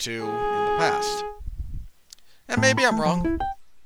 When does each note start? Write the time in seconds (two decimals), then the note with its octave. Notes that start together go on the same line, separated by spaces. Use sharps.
0.24 G#4
2.57 A2
2.77 B5
2.91 A3
3.06 F3
3.24 E4
3.40 G5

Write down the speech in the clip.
to in the past. And maybe I'm wrong.